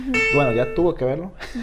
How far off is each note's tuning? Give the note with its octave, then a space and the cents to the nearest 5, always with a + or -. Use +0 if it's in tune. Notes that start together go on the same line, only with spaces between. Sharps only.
A4 +15